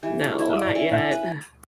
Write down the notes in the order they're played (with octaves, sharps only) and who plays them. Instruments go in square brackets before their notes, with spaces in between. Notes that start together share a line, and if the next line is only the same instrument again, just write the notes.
[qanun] E3 [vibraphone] G4
[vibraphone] G4
[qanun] E4 [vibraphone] G4
[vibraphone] D5
[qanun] C#4 [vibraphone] E5
[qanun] B4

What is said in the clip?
no, Oh, not yet.